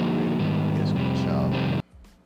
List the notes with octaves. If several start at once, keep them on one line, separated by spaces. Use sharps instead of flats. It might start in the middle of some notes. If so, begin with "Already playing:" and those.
Already playing: D3 F3 A#3 D#4 F#4
G#2 D#3 G3 B3
F2 C3 G3
F2 C3 D#3 G3 C4